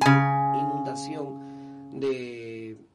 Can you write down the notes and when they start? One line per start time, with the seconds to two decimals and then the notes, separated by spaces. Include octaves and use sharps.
0.01 C#3 G#5